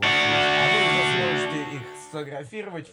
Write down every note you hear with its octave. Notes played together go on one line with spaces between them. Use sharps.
D4 F#4